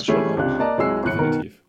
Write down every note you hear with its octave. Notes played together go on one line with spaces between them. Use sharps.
E3 G3 A3 C#4 E4 G#4
C#2 C3 D4 G4 F5 F#6
A#3 D5 D#5 A5 A#5
C2 F#3 G#3 G#5 E6 C7
G1 E2 F#6 C#7
B2 D#3 A#4